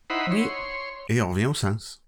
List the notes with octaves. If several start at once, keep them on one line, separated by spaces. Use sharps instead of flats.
D#4 E4 C5 F#5 B5
C#5 C6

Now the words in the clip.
oui, Et on revient au sens.